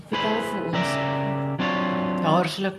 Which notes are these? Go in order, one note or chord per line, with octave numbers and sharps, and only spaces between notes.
E4 G#4 B4 C5 B5
C#3 G4 A#4 D5 E5 A#5
F#3 C4 D4 F4 C#5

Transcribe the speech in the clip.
Vertel vir ons. Daar sal ek